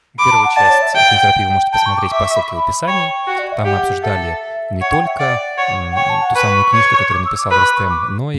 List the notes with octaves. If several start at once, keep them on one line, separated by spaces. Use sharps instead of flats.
B5 D6
A5
F#5
D5 A5
C#5
E5
E5 G5
F#5
G5
G5 A5
C#6
D6
E5 D6
C#6
B5
C#5 G5
F#4
D5
E5
G4 F#5
A4 E5
C#5 F#5
G5
E5
D5 F#5
C#5
F#5
C#5 G5
A5
F#5
B4 C#6
C#5
D6
E6
D6
B4 B5
C#6
B5
C#6
D6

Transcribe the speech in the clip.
Первую часть финтерапии вы можете посмотреть по ссылке в описании. Там мы обсуждали не только ту самую книжку, которую написал Рустем, но и...